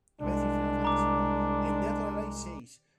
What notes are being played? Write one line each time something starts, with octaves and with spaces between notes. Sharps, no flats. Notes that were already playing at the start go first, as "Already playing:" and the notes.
C2 G#3 D4
A#5 D6